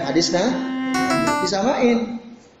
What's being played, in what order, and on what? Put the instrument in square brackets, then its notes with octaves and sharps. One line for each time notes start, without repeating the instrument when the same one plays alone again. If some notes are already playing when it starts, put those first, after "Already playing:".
Already playing: [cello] C4
C4
[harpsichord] F#4
E4
D4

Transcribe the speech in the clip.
hadisnya disamain